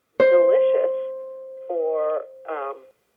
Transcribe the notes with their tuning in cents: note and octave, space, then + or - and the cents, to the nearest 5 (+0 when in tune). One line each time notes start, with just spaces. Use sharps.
C5 +10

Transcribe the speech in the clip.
delicious or um,